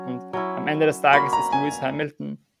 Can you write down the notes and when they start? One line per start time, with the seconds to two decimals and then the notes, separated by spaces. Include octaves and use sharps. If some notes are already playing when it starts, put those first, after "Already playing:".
Already playing: F#3 C#4
0.33 F#3 C#4 E4
1.13 A#3 C#4 F#4 B5
1.33 A#5
1.52 G#5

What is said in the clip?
Und am Ende des Tages ist Lewis Hamilton,